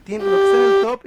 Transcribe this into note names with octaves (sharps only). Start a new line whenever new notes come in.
G4